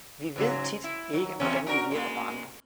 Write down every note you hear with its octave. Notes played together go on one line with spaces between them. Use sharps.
G#2 C#3 F#3
E4
D#3 F#3
E2 E3 C#4
D4 F#4 A#4
G#3 A#3